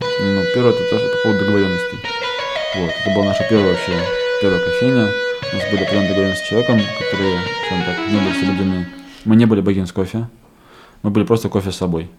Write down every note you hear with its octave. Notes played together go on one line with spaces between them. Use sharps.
B4
A#4
B4
C#5
D#5
E5
D#5
E5
D#5
C#5
B4
A#4
B4
C#5
B4
C#5
D#5
E5
C#5
D#5
C#5
B4
B4
A#4
A#4
G#4
F#4
E4
C#4
D#4
C#4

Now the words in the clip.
Ну, первое, это то, что по поводу договоренностей. Вот, это была наша первая вообще, первая кофейня. У нас были определенные договоренности с человеком, которые, скажем так, не были соблюдены. Мы не были богин с кофе. Мы были просто кофе с собой.